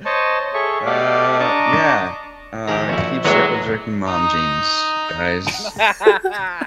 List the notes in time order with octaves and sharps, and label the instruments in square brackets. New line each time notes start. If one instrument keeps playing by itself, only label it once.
[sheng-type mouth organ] C5 C#5 D#5 A5 C#6
G#4 A4 C#5 E5 C#6
A3 G4 A4 D5 F5 F#5
D4 D#5 A5 A#5 C#6 D6
[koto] D#3 F3 G4 [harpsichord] G#4 A#5
[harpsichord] A#1 [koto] E4 F#4
[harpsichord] E2 A2 [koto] E3 G#3 B3 [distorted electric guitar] F#3
[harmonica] D#4 D#6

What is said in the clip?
uh, uh, yeah, uh, keep circle jerking mom jeans, guys.